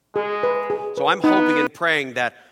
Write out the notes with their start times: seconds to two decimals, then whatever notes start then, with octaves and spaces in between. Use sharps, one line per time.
0.15 G#3 G#4
0.43 B4
0.70 G#4
0.97 B4
1.24 B3 D#4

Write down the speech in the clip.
So I'm hoping and praying that,